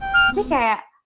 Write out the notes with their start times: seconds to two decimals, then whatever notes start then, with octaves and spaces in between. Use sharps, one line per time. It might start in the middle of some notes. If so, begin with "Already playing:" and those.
Already playing: G5
0.14 F6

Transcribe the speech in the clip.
Tapi hmm. kayak